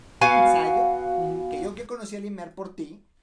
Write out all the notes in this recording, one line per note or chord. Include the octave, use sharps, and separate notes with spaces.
B3 F#4 F5 G#5